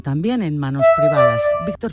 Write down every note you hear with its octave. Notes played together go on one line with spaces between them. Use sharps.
E5
D5